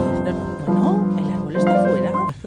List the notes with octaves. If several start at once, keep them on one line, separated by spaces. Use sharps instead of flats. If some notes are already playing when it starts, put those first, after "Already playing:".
Already playing: G1 F2 C3 C5
G1 G2 F3
G1 G2 F3 C5
F5
D5
C5
C6